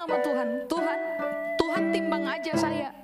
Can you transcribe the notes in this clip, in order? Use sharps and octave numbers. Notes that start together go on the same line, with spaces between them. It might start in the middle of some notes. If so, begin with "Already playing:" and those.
B4 D5 F#5
E4 F#4 E5
D4 D5
G3 E4
C#2 G#2 E4 A#5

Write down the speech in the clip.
sama Tuhan, Tuhan, Tuhan timbang aja saya